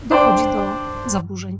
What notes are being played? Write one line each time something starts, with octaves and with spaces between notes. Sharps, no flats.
D4 C5 D5 G5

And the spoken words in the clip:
Dochodzi do zaburzeń